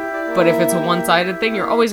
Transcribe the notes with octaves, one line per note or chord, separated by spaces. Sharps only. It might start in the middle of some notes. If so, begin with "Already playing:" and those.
Already playing: E4 G4
D5
A#3
E5
G4
E4
A#3 F5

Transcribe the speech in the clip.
But if it's a one-sided thing, you're always